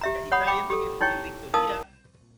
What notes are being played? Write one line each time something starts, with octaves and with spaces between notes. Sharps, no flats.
G4 E5 A#5
C#5 F#5 B5 D#6
G5 B5 D6
G4 A4
D#4 E4 C#5 G5 C#6
D#4 E4 A#4 F5 A5 D#6